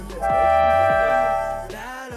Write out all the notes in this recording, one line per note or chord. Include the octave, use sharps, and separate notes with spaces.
D5 E5 G5